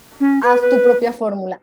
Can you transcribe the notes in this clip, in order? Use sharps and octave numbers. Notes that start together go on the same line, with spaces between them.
C#4
B4
B4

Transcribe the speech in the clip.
Haz tu propia fórmula.